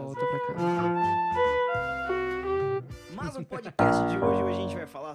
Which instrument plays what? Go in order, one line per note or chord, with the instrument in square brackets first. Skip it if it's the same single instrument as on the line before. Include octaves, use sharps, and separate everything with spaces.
[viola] B4
F3
A5
B4
F5
F#4
G4
[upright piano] A#1
F#1